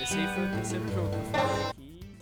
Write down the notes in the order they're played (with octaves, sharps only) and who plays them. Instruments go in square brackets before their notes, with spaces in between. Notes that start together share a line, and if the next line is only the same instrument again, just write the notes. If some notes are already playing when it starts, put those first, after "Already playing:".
Already playing: [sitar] B3
[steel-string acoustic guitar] G3
G3
A2
A2
G2
A2
[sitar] D4
[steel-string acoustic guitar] G2 [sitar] C4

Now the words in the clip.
Esse aí foi o terceiro jogo que eu falei aqui,